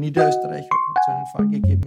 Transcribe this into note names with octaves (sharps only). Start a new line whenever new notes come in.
F#4 D#5 F#5
C6 C#6
F#5 G#5
G#3
F#2